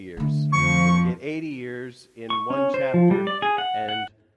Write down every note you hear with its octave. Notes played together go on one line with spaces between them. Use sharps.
D3 A3
F2 F3 C#6
C#6
C#4
C5
F3
G3
D5
G#4
F#5
F#5